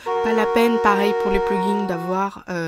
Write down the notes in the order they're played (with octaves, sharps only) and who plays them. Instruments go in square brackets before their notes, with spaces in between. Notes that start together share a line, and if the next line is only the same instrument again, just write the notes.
[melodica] F#4 [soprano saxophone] A#4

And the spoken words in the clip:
Pas la peine, pareil pour les plugins, d'avoir